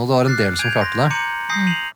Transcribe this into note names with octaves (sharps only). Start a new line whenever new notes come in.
D6 F6 F#6 A6 C7
G#5 G6 G#6 D7 D#7 F7
C6 A#6
A#5 D6 G6 C#7 D#7 F#7
G#5 D#6 G6 A#6 C7
C7 D#7 F7 F#7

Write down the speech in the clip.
Og det var en del som klarte det. Mm.